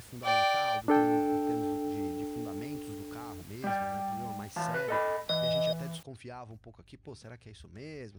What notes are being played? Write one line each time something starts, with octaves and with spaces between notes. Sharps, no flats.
D5 G5
D4 A4 G5
G3 G5
E3 F5 A5
B4
A4 D#5 B5
E3 D#5